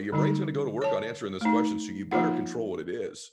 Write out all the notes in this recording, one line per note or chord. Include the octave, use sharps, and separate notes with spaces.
D3 G3 D#4
C#5 A5
A3 D#4
F3 A#3 D#4 F4 F#5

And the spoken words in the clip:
Your brain's going to go to work on answering this question, so you better control what it is.